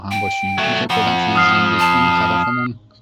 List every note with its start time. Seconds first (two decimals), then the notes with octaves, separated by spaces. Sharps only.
0.11 G5
0.58 F#3 A3
0.90 F2 F3 F#5
1.36 D#6 F6 C7
1.80 A5